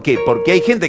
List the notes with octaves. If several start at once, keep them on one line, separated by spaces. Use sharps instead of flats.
A#4 C#5